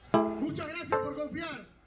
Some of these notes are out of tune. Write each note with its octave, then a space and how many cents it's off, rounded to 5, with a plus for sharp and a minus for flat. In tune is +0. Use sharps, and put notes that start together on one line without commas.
A3 -35 E4 +10 G4 +35
A4 -10 C5 +0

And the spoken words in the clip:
muchas gracias por confiar,